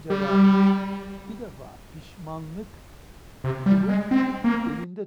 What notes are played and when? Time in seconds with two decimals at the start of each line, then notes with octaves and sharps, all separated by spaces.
0.10 G3
3.44 C3
3.66 G3
3.89 G#3
4.11 C4
4.44 A#3